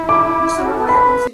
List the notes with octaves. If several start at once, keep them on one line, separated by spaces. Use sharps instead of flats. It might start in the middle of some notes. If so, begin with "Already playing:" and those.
Already playing: E4
D6
F#4
A4
A4
B4 B5